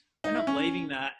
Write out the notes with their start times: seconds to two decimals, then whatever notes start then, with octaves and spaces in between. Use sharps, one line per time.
0.24 D#4
0.36 E4
0.47 C#4